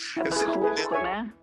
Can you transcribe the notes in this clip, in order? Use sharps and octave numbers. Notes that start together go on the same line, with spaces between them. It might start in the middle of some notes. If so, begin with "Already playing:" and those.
E4
G#4 B4
E4
G#4 B4
A4
C#5 E5 G#5